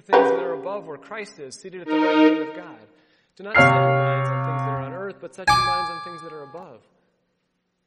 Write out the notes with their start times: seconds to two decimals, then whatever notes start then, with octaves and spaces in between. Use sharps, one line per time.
0.13 C#3 G4 B4
1.85 D#4 A#4
3.55 C3 C#5 F5 F6 C7
5.48 G#5 D6